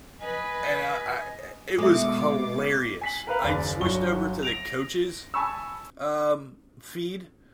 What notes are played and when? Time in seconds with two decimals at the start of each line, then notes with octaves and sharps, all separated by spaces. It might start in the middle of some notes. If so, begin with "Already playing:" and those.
0.22 B4 D#5 G#5
1.78 B2 G#3 A4 E5 D6
3.01 G#5 B6 F#7
3.27 A#4 B4 F5
3.44 F#1 D#2 D5
3.81 G1 F#3 C#6 G7
4.42 A#6 D7 F7
5.34 G#5 A5 B5 C#6 E6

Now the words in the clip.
And uh, I, it was hilarious. I switched over to the coaches um, feed,